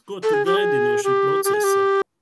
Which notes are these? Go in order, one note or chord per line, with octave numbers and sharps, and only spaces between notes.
A4
G#4
G4
G#4
G4
G4
G#4
G4